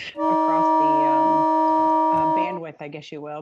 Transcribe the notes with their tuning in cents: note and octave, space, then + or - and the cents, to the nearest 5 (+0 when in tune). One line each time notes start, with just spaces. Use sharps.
D#4 +30 D5 -10